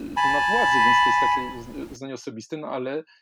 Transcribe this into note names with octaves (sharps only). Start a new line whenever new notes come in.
G#5 A5 B5